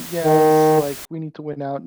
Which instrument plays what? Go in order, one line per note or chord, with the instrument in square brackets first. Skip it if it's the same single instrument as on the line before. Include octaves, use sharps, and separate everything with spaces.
[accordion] D#3